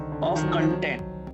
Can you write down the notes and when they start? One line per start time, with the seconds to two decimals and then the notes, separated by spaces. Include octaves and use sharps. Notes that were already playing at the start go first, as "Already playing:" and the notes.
Already playing: D3 D#3
0.12 D3
0.23 F3
0.36 D#3
0.42 F#3
0.48 F3
0.60 F3
0.71 F#3